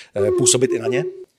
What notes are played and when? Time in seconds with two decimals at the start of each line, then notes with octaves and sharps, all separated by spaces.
0.18 G4
0.26 F#4
0.36 F4
0.43 F#4
0.68 F4
0.85 G4
0.92 F#4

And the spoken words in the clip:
eh, působit i na ně?